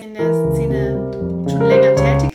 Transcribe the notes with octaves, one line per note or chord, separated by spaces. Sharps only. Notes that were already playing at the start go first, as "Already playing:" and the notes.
E3 A#4
C#2
C3
G3
F2
C#3
A#4
G3 C5
C#2 C#5